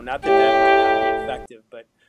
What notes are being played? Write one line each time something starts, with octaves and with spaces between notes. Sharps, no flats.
A2 G4